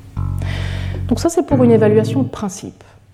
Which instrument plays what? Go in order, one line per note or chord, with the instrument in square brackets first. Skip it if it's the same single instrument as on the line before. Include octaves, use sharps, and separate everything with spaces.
[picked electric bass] F#1
A2 C3 D#3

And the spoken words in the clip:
Donc ça, c'est pour une évaluation de principe.